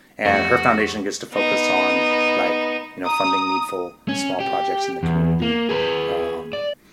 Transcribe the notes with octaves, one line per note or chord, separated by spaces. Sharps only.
F2 G3 A3 F#4
B3 D#4
A#5 D#6
C#4
G4
E2
A#3
G#4 B4
D5